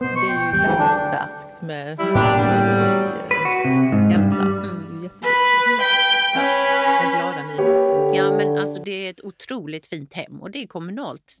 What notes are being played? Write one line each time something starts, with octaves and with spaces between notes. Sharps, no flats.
B2 B3 C5
C#6
G5
G#1 E2 G3 G5
D2 G#2 C#3 E3 F#3
D3 D4
G3 E4
A2 A#3 B3 D4 G4
E2 G2 G3 G4
F#3
B4
F#4
C3
G#2
G2
G3
B4
G5
C#4 B4
A#3 G4 B4 C#5
D3